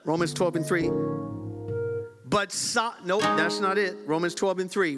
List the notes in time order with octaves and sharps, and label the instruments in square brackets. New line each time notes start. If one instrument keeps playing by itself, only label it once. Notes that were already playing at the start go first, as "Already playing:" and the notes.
[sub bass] D3 [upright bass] B3 C#4
[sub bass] D3 [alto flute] D#5
[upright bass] A1 [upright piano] F3 D#4 A#4 [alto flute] C#4
[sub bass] G#2
[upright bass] B2 [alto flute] A#4
[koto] G#3 D#4 C#5